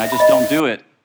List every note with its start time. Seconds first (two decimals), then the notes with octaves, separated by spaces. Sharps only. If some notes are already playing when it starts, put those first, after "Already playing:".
0.04 E5
0.12 B5
0.20 D#5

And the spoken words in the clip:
I just don't do it.